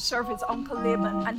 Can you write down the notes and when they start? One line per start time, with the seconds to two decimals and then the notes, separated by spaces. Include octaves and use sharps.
0.19 B4 F#5 C#6
0.48 C#4
0.74 G3 E4 D#5 G5 A#5 D#6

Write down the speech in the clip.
serve his uncle Laban and